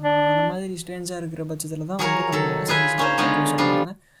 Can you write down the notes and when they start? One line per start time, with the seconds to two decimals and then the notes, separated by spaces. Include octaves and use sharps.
0.04 D4
1.99 F#3 G#4 A#4 C#5
2.32 D#3 A4
2.68 F4 G#4 B4 E5
2.98 A#3 C#4 D#4 C5
3.18 D3 G#3 B3 C#4 D#4 F4
3.58 F3 G3 D4 F4